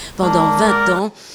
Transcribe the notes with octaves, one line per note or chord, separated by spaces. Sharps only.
G#3 A#3 D4
A#4 D5 F#5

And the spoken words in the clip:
pendant 20 ans